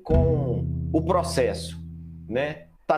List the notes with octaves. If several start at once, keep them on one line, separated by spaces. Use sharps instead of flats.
E2 C3